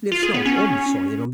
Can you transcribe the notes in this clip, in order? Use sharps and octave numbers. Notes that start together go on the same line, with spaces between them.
F4
G#4
B3
C#4